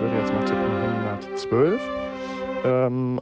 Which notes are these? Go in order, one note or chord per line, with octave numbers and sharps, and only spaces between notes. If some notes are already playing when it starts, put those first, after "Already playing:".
Already playing: G3 C4
D4
F4
F4
G4
G3 C4 D5
C5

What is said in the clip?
würde jetzt mal tippen 112. Ähm,